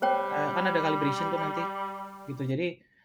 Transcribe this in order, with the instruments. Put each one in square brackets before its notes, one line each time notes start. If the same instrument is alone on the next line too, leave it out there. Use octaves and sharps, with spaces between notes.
[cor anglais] G3 [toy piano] C5 C#5 G5